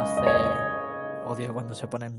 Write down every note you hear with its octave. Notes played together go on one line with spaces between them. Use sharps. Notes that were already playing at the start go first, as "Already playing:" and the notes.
Already playing: C#3 G#3 D#5
D#5
C#5
D#5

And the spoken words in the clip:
hace. Odio cuando se ponen